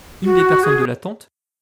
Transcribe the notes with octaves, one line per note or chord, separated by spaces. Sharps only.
F#4
G#4